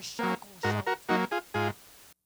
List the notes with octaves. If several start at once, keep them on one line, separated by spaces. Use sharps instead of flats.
F#3 A#3
G#2 F#4 A#4
F#4 A#4
F#3 A#3 D#4 F#4
F4 G#4
G#2 F4 G#4